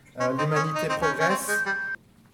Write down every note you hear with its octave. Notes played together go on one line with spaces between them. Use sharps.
C#4 C6
C4 D#4
D#6
C#4
D#4
C4 D#4
C#4 G6
C#4
C4
G#3 G6
G3 G6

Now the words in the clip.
l'humanité progresse,